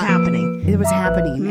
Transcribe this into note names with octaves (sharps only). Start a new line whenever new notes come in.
F3 A#3 B4 E6 D7
F#2 D#3 F#3
E5 A#5 D6 E6
A1 F3 B4 E5 F#6